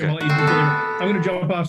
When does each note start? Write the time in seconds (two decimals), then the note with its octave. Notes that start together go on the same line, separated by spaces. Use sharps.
0.21 F#4
0.29 C4
0.38 A4
0.47 B3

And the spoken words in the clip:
Jim. I'll let you jump in there. I'm gonna jump off.